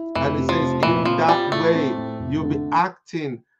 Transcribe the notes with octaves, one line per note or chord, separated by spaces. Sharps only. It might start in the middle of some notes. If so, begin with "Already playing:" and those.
Already playing: E4
F1 E3
C3
F3
F1
A#2 E3
F3 C4
G3 F4
A2 A3
C4
A2
F1
D3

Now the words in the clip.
And it says, In that way, you'll be acting